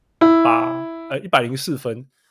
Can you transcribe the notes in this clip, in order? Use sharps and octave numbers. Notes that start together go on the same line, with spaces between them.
E4